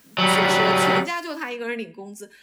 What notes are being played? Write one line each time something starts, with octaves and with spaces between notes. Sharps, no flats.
F#3 G3